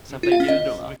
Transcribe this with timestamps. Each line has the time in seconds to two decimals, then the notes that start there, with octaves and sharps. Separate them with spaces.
0.23 F4
0.32 F5
0.40 C#4
0.48 D#5